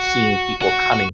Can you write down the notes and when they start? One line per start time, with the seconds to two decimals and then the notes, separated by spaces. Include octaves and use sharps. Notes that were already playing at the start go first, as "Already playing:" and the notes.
Already playing: F#4
0.62 F#4
0.92 F#4